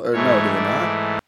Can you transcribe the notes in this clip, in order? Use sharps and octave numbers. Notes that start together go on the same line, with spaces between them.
G#2 E3 A3 C#5
D5